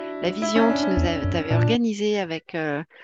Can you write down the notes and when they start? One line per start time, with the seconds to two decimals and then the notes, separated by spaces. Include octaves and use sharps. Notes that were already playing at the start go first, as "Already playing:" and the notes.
Already playing: D4 E4 F#4
0.42 E4
0.56 C#4
0.70 D4
0.83 C#4
0.97 E2
1.24 F#2
1.50 A#2 D4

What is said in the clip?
la vision. Tu nous avais, organisé avec euh,